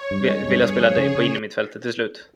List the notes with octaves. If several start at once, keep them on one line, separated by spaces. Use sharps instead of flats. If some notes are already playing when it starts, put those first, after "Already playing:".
Already playing: C#5
G2
G#3
G2 G#4
G2
F3
C#3
C#3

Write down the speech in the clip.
vilja spela dig på innermittfältet till slut.